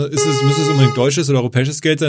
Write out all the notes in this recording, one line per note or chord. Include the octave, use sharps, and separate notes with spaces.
G#4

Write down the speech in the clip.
Ist es, müsste es unbedingt deutsches oder europäisches Geld sein?